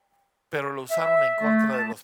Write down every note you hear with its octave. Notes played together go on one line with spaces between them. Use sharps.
E5
A3
A5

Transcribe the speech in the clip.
pero lo usaron en contra de los